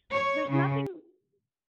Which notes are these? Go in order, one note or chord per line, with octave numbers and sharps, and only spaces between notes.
C#5
C#3